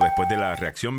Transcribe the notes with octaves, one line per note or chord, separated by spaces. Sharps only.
G5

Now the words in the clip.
después de la reacción